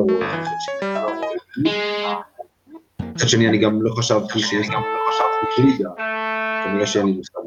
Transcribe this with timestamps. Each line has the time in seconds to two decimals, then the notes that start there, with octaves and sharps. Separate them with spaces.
0.08 A3
0.21 G1
0.33 E3
0.47 G#5
0.68 C#5
0.82 G3
0.95 E5
1.08 E4
1.23 D#5
1.66 G#3
2.99 F2 A#3
3.15 E3
3.32 A#2 D3
3.46 F#3 G#3 B3 C4
3.58 D2 G2
4.69 A4
5.98 A3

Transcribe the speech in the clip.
רואה איך מחדשים את הליגה. מצד שני, אני גם לא חשבתי שיש ליגה, כנראה שאין לי מושג